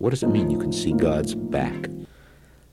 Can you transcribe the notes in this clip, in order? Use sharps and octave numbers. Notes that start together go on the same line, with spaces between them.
A2 F3 A#3 D#4
A2 F3 A#3 D#4
D#3 G3 C4 F4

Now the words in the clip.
What does it mean you can see God's back?